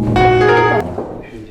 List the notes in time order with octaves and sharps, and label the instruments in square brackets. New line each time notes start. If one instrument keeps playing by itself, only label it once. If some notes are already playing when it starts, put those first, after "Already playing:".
Already playing: [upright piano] A#2 G#3 D#4
[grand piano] F#4
G#4
A#4
G#4